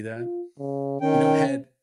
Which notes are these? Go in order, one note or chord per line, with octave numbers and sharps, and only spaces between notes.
F4
C#3
D#3 C#4 G5